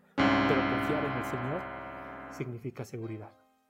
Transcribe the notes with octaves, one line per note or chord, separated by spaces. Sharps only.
C2 G#2 C#4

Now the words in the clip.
pero confiar en el Señor significa seguridad.